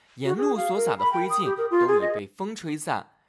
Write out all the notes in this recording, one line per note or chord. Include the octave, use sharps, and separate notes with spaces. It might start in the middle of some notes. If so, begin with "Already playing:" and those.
F#4
G#4
F5
A#4
B5
G5
D#6
G4
A#4
F4
G#4
D#5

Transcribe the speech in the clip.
沿路所撒的灰烬都已被风吹散，